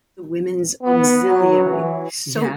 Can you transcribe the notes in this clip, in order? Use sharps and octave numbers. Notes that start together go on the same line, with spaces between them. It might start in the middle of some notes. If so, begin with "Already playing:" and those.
B3
F#3
E3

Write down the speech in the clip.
the Women's Auxiliary? So Yeah.